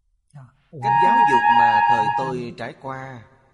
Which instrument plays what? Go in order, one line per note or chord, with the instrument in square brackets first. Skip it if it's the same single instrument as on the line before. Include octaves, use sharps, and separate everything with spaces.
[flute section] G#5 A#5